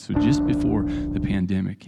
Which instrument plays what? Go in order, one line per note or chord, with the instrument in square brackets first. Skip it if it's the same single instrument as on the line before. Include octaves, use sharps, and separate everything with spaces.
[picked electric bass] D1 A#1 D4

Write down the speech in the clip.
So just before the pandemic.